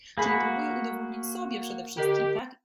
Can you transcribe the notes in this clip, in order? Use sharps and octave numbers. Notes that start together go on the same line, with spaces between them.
A#3 F#4 G#4 B5
D3 G4 A#4 D#5